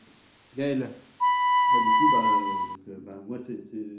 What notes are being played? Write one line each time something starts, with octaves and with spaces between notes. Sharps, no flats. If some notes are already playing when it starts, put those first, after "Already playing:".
B5